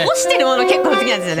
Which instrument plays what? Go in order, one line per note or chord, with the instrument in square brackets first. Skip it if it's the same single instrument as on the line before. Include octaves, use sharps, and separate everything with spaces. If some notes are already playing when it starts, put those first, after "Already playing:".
Already playing: [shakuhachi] C5
[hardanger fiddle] F4
F#4
G4